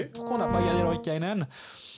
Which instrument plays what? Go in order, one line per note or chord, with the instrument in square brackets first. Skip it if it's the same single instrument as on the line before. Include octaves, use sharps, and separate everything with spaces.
[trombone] A#3
[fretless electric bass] F#1 G2